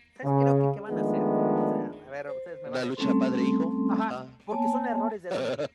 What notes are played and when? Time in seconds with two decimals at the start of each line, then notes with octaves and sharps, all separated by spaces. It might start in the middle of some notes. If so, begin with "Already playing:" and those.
0.24 C#3
0.90 D#3 F3 G#3 A3 B3 D4
2.28 C5
2.97 G3 A3 C4 C#4 A4 C6
4.51 A#3 B3 C#5 G#5 A5